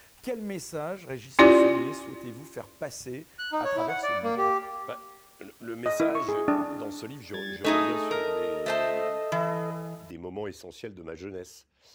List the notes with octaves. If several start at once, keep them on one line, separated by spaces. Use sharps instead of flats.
C#4 E4 F4 G4 D5
F#6
D#4
C#5
E4
F#5
D5
A#3
G4
D#5
E4
C#6
G#4
D4
G3 G#6 A6
A3 D#4 G#4 A4 D#5
A#4
A3 C5 A5
E3